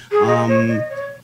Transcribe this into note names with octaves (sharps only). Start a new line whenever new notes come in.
G#4
D#5
C#5
D#5
C#5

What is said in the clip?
Um,